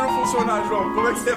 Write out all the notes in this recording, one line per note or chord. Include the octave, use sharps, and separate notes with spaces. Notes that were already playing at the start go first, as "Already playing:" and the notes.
Already playing: C#4 G5 A5
F4 A#5
G#3 B5
G#3 A5
G#4
A#5
C#4
B5
C#4
G#4 C6
G#4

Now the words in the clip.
não funcionar, João, como é que você